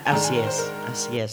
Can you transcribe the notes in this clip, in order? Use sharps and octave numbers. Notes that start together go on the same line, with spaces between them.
G#5
G#2 D#3 G#3 D4 A#5
G#5
A#4
C5
A#4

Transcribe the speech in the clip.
así es, así es.